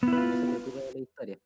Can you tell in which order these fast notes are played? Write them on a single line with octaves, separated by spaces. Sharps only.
B3 E4 B4 F4